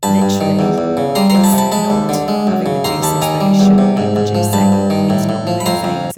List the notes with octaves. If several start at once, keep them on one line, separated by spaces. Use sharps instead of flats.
G2 A5 B5
G2
D#3
E2
E2
C#3
G3 A#5 C6
A#5 C6
F2
A5 B5
C3
A5 B5
G#3 A5 B5
D#2
D3
G#3
F#2
C#3
D#2 A#5 C6
D#2 A5 B5
D#3 G#5 A#5
G3
E2
C3
G#2
G#2
F3
G2 A5 B5
G2
D#3
A2
A2
F3
B5
F2 A#5 C6
F2